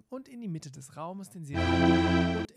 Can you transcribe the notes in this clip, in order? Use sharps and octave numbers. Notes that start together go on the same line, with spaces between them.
F2 E4 G5